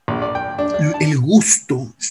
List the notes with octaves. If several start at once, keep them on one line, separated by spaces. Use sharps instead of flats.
A#1
D5
G5
D4
D4
A5